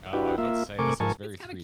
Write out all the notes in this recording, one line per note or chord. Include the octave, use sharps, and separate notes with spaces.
D4 E4 F#4 G4 B4
A#3 F4 E5
C3 A3 A#4 G#5 C#6 D6
G#2 F3 A#4 G#5 A5 C#6